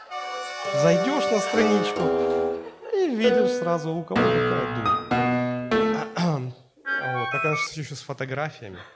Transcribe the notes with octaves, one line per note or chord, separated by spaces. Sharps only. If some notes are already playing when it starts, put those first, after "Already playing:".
F#4 D5 F#5
G3
G#2 D#4
E2 C4 A#4
B3
B1
D#6
B2
A3
C#4 G6
G5
C#6
E5 D#7
D6 C#7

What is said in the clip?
Зайдешь на страничку и видишь сразу, у кого какая дурь. Вот, так она еще с фотографиями,